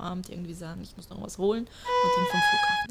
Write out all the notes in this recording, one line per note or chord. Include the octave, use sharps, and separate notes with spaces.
B4
G#5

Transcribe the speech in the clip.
Abend irgendwie sagen, ich muss noch was holen und ihn vom Flughafen